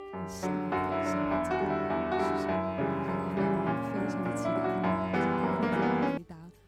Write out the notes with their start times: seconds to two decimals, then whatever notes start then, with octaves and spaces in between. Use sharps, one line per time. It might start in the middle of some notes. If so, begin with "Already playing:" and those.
Already playing: G4
0.13 F#2
0.43 D3 F#3
0.72 F#2 F#4
0.92 E4
1.02 D3 F#3
1.12 D4
1.31 E2 E4
1.51 F#4
1.60 D3 G3
1.70 E4
1.90 E2 E4
2.12 F#4
2.19 D3 G3 E4
2.49 F#2 E4
2.78 C#3 E3 G3
3.08 F#2
3.37 C#3 E3 G3
3.66 A#2 C#4
3.96 F#3 D4
4.25 A#2 D4
4.45 E4
4.55 F#3
4.64 F#4
4.84 F#2 E4
5.13 E3 G3 B3
5.43 F#2 A#3
5.63 A#3
5.72 E3 G3
5.82 B3
6.02 C#4